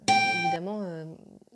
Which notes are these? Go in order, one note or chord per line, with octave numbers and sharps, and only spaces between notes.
G5